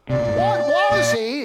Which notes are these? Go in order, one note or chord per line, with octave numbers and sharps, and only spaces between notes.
C3 D5
A#2
G#2
A#2
A#2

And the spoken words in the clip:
What was he?